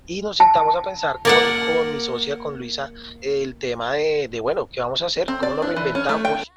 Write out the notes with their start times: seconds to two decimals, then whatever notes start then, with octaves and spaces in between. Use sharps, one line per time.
0.40 A5
1.25 A#3 D5 F#5
5.28 C4
5.43 D5
5.62 D4
5.76 E3
5.95 C#4
6.09 A3
6.25 G5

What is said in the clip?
Y nos sentamos a pensar con, con mi socia, con Luisa, el tema de, de, bueno, ¿qué vamos a hacer? ¿Cómo nos reinventamos?